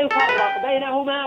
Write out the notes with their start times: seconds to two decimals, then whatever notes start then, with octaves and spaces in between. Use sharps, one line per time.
0.11 A4
0.20 A#5
0.29 B4
0.38 G5